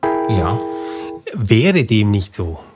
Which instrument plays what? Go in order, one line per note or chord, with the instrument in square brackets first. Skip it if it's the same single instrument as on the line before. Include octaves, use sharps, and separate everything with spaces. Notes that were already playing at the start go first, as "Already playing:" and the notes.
[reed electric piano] E4 G#4 A#4 G5 B5